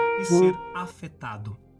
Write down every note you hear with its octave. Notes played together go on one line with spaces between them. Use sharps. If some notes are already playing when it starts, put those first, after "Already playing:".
Already playing: A#4
F3
F#3